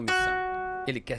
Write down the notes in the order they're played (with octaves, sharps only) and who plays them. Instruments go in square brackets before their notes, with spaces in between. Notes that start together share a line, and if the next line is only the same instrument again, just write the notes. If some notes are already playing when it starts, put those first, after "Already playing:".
[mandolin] F#4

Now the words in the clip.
missão. Ele quer